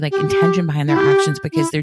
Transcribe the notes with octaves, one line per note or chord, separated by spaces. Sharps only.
G4
G4
E4
G4
E4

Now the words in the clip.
like intention behind their actions because they're